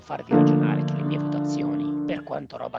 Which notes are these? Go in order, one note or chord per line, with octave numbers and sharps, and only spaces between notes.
D3 F3 A3 A#3 D4